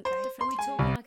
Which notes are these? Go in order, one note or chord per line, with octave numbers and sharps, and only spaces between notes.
C5
C6
G#5
C2